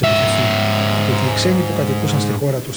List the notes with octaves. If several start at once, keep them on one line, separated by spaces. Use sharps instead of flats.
G#2 E5